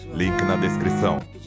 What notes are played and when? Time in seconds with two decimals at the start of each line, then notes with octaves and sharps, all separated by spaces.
0.25 G#2 D#3 F4
0.83 F#4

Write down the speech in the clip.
Link na descrição